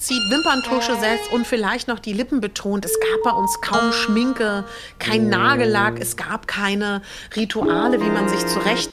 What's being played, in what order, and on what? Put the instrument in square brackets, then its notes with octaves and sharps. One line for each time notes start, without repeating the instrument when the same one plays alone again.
[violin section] F6
A#3
G#4
[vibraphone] A4
A#5
[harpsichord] A#3
[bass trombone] A#2
[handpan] D4 E4 G#4
[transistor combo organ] F3 A#4 C5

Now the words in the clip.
zieht, Wimperntusche setzt und vielleicht noch die Lippen betont. Es gab bei uns kaum Schminke, kein Nagellack, es gab keine Rituale, wie man sich zurecht